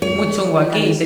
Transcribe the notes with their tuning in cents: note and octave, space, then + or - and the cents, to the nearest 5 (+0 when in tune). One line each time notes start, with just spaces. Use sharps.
C#5 +35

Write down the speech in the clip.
muy chungo aquí, te